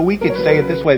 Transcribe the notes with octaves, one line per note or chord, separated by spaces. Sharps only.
F#3 A#4
C#5
F#3 B4
A#4
C#3 B4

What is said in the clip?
we could say it this way